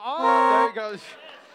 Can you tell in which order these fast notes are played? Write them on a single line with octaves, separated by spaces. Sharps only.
C4 A#4 C#5